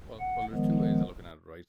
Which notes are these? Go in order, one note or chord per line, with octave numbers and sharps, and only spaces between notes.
F#5
D#3 F3 G#3 B3